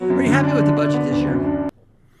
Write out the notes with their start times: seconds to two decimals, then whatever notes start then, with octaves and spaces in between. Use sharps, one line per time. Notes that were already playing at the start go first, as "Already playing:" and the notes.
Already playing: F#3 B3
0.10 F#2
0.26 D3
0.43 D4
0.60 D3
0.77 D4
0.94 B3
1.11 D2
1.28 F#2
1.44 D4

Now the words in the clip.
Are you happy with the budget this year?